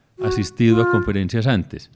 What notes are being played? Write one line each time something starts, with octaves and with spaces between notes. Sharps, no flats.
F#4
F4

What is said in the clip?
asistido a conferencias antes.